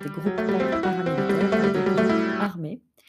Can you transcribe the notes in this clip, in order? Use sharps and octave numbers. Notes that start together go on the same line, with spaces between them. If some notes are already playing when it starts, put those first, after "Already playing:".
Already playing: G3
F#3
A3
G3
C4
E4
F#4
C4
G3
G3
G3
A3
G3
F#3
G3
A3
E4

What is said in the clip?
des groupes paramilitaires, par des groupes armés.